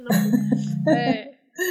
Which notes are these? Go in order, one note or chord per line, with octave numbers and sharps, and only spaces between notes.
D3 F3 G#3
D3 F3 G#3
D3 F3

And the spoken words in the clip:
não. É,